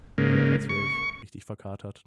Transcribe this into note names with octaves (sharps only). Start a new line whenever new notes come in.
G#2 C#3 A#3
C#6